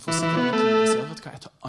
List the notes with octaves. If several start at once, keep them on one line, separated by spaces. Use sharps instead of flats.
E3
E3
B3
A3